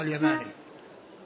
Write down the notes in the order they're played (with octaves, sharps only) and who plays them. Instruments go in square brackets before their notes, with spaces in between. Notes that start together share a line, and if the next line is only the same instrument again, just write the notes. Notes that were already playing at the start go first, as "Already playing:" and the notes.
[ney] D#4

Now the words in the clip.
اليماني.